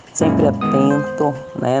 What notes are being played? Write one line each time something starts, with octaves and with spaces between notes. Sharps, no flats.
F#2 A#2 G#3 A#3 C#4 E4
D#3 G#3 B3 D#6
C5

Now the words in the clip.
sempre atentos né,